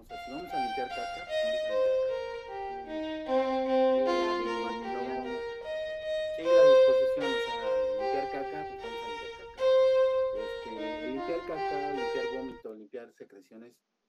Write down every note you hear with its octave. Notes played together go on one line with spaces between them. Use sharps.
F5
G5
F5
D#5
C5
A#4
G4
D#4
C4
C4
F4
A#4
G4
A#4
D#5
D#5
C5
A#4
C5
G4
G4
A#4
C5
A#4
D#4
F4
G4
A#4